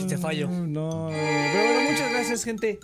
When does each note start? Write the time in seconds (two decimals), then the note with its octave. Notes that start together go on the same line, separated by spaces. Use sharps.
1.15 D4 A#4 G#5 B6 C7 D7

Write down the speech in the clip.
Te fallo. No, no, Pero bueno, muchas gracias, gente.